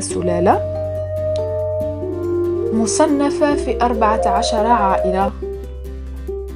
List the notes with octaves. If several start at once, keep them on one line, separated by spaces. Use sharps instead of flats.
D#5
D#4
F4
G4
A#4
G4
F4
F4
F4
G4
A#4
C5
D#5
C5
F5
D#5
F5
C5
D#5
C5